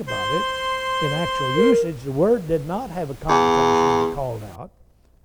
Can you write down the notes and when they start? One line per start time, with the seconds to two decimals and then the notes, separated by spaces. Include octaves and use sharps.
0.07 C5 C6
1.56 A#4
3.29 E2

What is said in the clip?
about it, in actual usage, the word did not have a connotation of the called out.